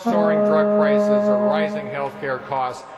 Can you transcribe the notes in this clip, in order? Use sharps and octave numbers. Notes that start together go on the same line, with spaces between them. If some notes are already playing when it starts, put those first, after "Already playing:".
A#3
G#3